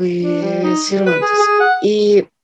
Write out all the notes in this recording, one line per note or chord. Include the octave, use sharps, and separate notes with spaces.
D4
G3
D#4
G3
B4
G#4
G#4
F#5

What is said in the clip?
и Сервантес. И